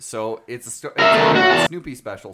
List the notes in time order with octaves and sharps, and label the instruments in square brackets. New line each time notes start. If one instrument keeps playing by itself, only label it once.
[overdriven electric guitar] A#4 E5
D#3 A3
F#4
E2 A5